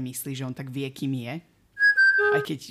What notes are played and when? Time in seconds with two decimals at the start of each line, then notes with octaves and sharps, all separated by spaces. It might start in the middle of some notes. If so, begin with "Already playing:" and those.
1.78 G#6
1.96 G6
2.17 G#4